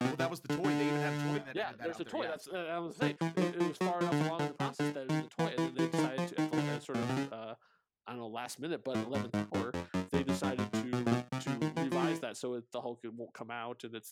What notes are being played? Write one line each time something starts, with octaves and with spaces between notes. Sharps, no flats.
B2
C3
C3
D3
D3
D3
E3
F#3
F3
F3
F#3
F3
D3
D#3
D3
C#3
D3
D#3
E3
E3
E3
E3
D#3
F3
D#3
D#3
D3
A#2
B2
C3
C#3
A2
G#2
G#2
G2
F2
F#2
F2
F#2
G2
G#2
A2
B2
A#2
B2
C3
C#3
D#3
E3
F3
E3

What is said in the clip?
Well, that was the toy. They even had a toy that yeah, that there's a there, toy. yeah. That's uh, I was say it, it was far enough along in the process that it was in the toy, and then they decided to at the uh, sort of uh, I don't know last minute, but eleventh hour they decided to to revise that so it, the Hulk won't come out, and it's